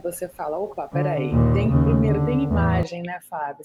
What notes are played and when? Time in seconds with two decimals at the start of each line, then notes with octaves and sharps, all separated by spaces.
0.93 D3
1.31 D#2 A#2
1.69 D#2 C#3
2.04 D3
2.50 E2 A2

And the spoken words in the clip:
Você fala, opa, peraí, tem, primeiro tem imagem, né, Fábio?